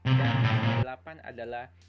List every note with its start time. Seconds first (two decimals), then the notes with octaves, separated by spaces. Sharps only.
0.06 C3
0.24 A#2
0.43 A2
0.63 A#2